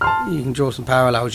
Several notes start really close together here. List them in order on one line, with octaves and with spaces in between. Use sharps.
F6 C6 A5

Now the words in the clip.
you can draw some parallels.